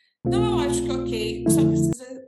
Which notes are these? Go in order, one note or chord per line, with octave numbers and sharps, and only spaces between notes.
C2 B2 A3 C4 F4
F2 D3 F3 A3 E4